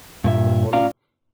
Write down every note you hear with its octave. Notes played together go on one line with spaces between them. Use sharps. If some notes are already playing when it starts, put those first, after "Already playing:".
G2 A#2 E5
A2 C#4 F4 D5 F5 A#5